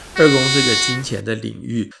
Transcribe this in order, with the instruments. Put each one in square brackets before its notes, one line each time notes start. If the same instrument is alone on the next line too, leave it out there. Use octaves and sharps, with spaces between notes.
[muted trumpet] F#4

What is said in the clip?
二宫是一个金钱的领域。